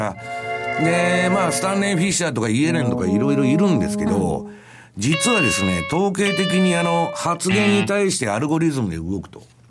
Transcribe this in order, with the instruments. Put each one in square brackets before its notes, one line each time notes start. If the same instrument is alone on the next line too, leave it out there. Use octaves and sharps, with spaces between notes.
[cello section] B2 A4 C#5 F5
[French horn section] B2
G#3
[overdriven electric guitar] C#5
D5
A2